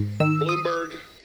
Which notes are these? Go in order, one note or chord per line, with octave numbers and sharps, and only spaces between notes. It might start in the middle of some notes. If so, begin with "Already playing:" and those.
Already playing: G#2
D#3 E6
D#6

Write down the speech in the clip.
Bloomberg,